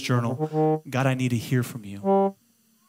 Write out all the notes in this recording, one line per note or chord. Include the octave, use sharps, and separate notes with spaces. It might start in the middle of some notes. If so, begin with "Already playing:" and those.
B2
C3
D#3
D#3
G3